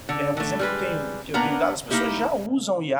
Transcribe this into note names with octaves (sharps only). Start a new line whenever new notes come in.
D3
D3 A3
G3 G#3 B4
A#3 B3 D4 A#4 A#5
A#3 D#4 E4 G4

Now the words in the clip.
É um exemplo que eu tenho que eu tenho dado, as pessoas já usam IA